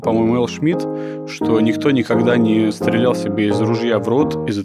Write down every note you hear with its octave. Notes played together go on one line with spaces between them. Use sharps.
F2 F3 G#3
D#3 C4 G#4
G#2 D#3 A#3 D#4 A#4
G#2 F3 A#3 G#4
G#2 F3 C4 G#4
A#2 A#3 G#4 C5
D#2 D#3 A#3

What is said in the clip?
по-моему, Эл Шмидт, что никто никогда не стрелял себе из ружья в рот из-за